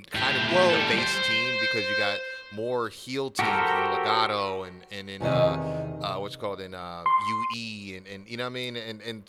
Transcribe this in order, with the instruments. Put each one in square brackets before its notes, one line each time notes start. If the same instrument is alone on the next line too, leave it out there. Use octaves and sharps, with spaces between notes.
[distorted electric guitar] A2 G4
G3 A4
C5
[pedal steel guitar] F#4 G4 A4 A#4 C5
[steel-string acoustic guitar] E2 C3 D#3 D#5
[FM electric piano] C6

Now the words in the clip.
kind of needed Well- a face team because you got more heel teams than Legado and and in uh, uh, what's called in uh, UE and, and you know what I mean, and and